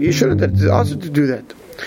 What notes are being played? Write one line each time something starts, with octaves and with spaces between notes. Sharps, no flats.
D3 C4
G2
G2
D3